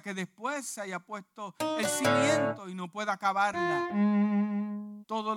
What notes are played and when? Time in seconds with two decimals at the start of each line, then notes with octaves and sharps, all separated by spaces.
1.60 D#4
1.83 D4 F#4
2.04 A2 D3 C#4
3.54 F4
3.94 G#3